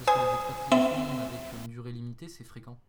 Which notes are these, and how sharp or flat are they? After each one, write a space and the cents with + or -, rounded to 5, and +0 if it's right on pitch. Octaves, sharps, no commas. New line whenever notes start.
C5 -40 G#5 +0 D#6 +0
C4 -40 E5 +0